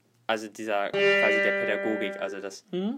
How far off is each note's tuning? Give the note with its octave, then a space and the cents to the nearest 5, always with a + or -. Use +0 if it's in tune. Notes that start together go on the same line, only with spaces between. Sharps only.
G3 +15